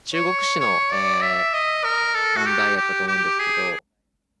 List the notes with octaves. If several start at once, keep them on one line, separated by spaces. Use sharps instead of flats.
C#5
C#5
D5
E5
D#5
A#4
A4
F#4
G4
G4
G4
G#4